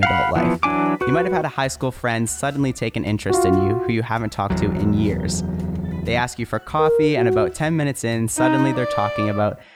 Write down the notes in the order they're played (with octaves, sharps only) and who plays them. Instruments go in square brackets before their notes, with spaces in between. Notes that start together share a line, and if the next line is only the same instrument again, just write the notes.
[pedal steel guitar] F5 F#5 B5
E3 F3 B3
E3 F#3 D4 G#5 D6
F#4 B4
[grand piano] F4 F#4
[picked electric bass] F#1 B1 E2 F#3
[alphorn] A#4
F#4
[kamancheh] D#4
D5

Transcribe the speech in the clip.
adult life. You might have had a high school friend suddenly take an interest in you who you haven't talked to in years. They ask you for coffee, and about 10 minutes in, suddenly they're talking about